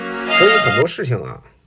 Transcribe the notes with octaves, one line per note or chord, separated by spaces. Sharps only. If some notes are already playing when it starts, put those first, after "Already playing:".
Already playing: F#3 A#3 C#4
D#5 F5